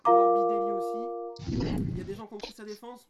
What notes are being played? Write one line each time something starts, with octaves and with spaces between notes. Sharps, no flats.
F4 A#4 F5 A#5 D6